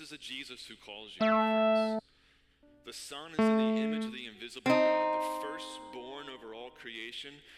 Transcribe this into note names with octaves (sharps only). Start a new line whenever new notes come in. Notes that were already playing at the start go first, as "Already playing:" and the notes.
A3 E5
A3
C4 D#4